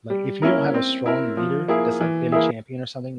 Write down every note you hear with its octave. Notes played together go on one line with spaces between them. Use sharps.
G3
A#3 C#4 E4 A#4
C4
E4 A#4
F3
A#3 E4 G#4
E3
A#3 E4 G#4 E5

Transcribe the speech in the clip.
Like if you don't have a strong leader that's like been a champion or something,